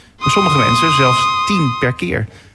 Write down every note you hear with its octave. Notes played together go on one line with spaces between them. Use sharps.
C6 D#6